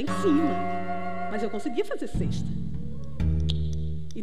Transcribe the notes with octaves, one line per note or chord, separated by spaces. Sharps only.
G2 F#3 C#6
F5
C#2 A2 D#3 F3
D3
D#2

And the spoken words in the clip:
em cima. Mas eu conseguia fazer cesta. E